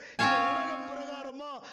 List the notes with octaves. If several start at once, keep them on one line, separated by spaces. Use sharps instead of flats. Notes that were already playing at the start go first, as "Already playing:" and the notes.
C4 C#4 F4 C#5 F5 G#5